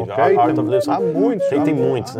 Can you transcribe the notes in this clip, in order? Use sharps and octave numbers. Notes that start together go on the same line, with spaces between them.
G#4
D#4
D5
D4
A#4
C#4
C#5
D4
A#4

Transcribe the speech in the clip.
Ok, A Art tam- of Living são- há muitos, Tem, há tem mu- muitos, há